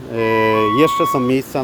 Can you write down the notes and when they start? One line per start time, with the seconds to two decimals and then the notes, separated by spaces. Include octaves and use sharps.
0.18 B5
0.54 C#6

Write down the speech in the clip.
E, Jeszcze są miejsca